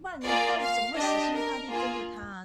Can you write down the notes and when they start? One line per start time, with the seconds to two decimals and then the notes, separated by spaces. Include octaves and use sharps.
0.25 A#3 F4 G#4 D5
0.61 F5
0.97 D4 G4 D#5
1.34 A#4
1.70 A#3 F4 G#4